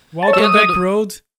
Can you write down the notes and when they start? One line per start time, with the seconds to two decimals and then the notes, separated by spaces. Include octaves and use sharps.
0.23 A5
0.28 C#5
0.33 E6
0.39 C#6
0.44 D#6